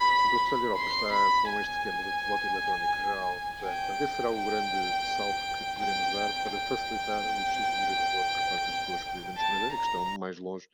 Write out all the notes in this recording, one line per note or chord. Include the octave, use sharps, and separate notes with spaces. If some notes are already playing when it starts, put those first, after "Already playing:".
Already playing: B5
C6
B5
G#5
G5
G5
G5
G5
A5
A#5